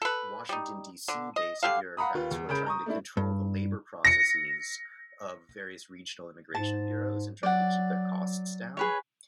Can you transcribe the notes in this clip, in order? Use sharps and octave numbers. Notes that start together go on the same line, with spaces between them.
A4 B4
G3 D#4
D3
D#5
D3 G4 A4 F5
F5 F#5 A#5 B5 D#6
D#2 F4 B4
E2
C#3 A#4 B5 G6 D7
A#5 C#6 D#6
A3 D4 E4
G2
A#6 C#7
G#2 A5
F#3 D5 F#5
G#4 B4 C#5